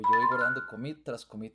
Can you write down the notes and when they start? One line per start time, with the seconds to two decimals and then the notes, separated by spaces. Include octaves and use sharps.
0.04 B5
0.13 A6
0.22 C6
0.32 F6
0.41 F#6